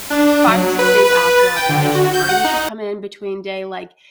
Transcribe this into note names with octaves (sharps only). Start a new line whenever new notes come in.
D4
F#3
B4
B4
A6
G5
D3
F#4
G6
F#5
D#4